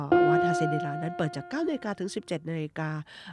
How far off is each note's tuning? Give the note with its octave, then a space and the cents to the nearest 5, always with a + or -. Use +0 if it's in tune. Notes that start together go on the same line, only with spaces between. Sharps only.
F4 +15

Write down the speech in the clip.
วัดฮาเซเดลานั้นเปิดจาก9นาฬิกาถึง 17นาฬิกา